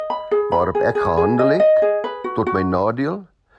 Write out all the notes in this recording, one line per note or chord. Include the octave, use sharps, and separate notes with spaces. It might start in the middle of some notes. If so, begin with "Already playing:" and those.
Already playing: D#5
B5
G#4
B5
G#4
G#4
G#4
D#5
D#5
G#4
B4
F#4
F#4